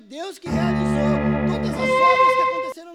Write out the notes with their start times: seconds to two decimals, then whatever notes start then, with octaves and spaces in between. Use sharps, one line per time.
0.45 D2
1.77 C5